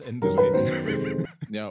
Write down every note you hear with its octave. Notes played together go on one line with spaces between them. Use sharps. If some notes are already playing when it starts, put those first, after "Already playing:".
F#2 D#3 G3 A#4
B4
F#2 D#3 F#3 B3 C5
F2 C3 D#3 G#3